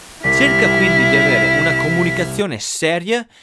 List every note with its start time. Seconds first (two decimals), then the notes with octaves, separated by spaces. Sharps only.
0.24 C2 E4 F6 B6